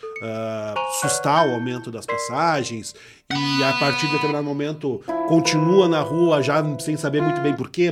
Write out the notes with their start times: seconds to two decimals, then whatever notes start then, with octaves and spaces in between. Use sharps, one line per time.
0.03 A4
0.16 C#7
0.76 C5 G#5 A#5 C#6 D#7 F7
1.02 B4 C#5 D5 F#5 C#6 F#6
1.36 E4 A5 G6 C#7 G7
2.08 A#4 D5 C6 B6 C7
3.31 F#5 B5
5.08 F3 E4
5.45 B4
7.18 F4